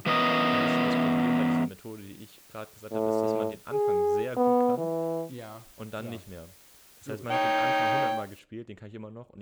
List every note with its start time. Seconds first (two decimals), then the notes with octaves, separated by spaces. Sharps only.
0.06 E3 B3 C#4 A#4 D#5
2.92 A2
3.72 G#4
4.37 B3
4.78 E3
7.30 D#4 C#5 G5